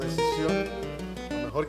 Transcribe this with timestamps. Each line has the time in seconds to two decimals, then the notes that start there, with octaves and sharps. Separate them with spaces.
0.02 E3
0.18 A#4
0.32 G#4
0.49 G3
0.66 A#3
0.83 D3
0.99 F#3
1.17 B3
1.31 D4